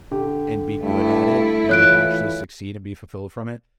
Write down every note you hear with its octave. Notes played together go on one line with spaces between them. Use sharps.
D3 G4
G2 A3 E4
E3 F4 C#5 F#6 D7